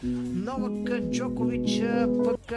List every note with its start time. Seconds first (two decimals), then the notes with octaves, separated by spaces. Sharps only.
0.03 B2
0.30 B2
0.57 G#3
0.84 B3
1.11 B2
1.38 B2
1.65 G#3
1.92 B3
2.19 B4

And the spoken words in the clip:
Новак Джокович пък